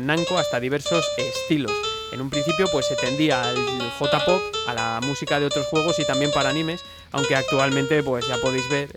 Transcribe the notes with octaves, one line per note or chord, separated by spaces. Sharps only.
C5
C#5
D5
D5
D#5
D5
C5
C5
G#4
A4
D5
D#5
D5
D5
B4
C5
C5
A4
G#4
G4
C#4
D4
C#4
D4
G#4
A4
B4
B4
C#5
D5
D#5
D5
D5
D5
D5
C#5
D5
C#5
A#4
B4
C5
D#5
B4
A#4
A4
A#4
B4
B4
B4